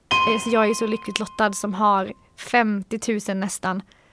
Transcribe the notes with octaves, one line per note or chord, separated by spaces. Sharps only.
C6 D#7 G7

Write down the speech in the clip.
alltså jag är så lyckligt lottad som har 50 000 nästan